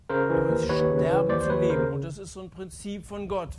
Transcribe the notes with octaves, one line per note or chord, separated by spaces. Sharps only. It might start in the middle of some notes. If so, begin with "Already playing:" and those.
C#3 A#4 C5
E3
D#2
D#2 B4 C#5
C#3
E3
D#2 C5 D5
C5
D#2 B4 C#5
C#3 A#4 C5